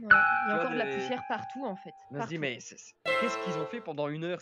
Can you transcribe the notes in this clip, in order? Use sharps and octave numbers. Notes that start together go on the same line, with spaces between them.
G5 G#5 E6 F#6
A2 C5 E5